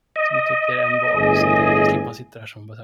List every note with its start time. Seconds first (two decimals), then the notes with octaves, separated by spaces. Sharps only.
0.16 D#5
1.15 G1 A2 G#4